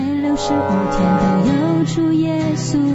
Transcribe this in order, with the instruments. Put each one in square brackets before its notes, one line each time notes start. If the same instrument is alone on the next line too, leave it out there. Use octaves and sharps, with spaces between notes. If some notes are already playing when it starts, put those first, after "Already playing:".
[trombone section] G2 C#3